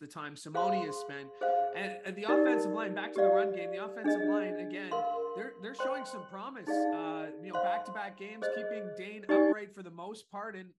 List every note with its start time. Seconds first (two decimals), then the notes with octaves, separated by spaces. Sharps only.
0.54 G#4 C5 F5 C6
1.41 G#4 C5 F5
2.28 D#4 G4 A#4 D5
3.16 G4 D5 F5
4.04 D4 G#4 D#5
4.91 A#4 F5 C6
5.79 C5 G5 C6
6.67 D#4 G#4 D5 F5
7.53 C5 F5 C6
8.42 G#4 C5 D#5
9.29 D#4 G4 D5 G#5